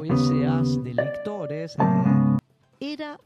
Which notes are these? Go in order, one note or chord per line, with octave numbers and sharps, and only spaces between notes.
D#2 C#3 B3
D5
A2 F#3 A#3 C4 C5 A5
G#2 C#3 G#3 B3